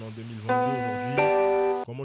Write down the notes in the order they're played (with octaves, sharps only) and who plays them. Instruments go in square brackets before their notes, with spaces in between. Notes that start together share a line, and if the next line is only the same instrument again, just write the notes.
[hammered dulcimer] B3
[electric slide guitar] G4 D5 A5